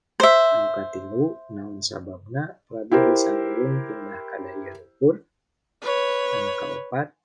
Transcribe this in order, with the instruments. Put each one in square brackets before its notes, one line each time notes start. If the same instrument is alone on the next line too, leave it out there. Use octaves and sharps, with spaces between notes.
[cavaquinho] C5 E5
[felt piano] E4 G4 A#4 C5
[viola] B4 C#5